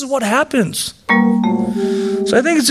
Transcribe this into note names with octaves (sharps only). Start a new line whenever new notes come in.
F#2 G3 A#3 B3 A#4 C#6
A#2 F3 F#3 A3
G#3 G4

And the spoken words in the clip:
is what happens. So I think it's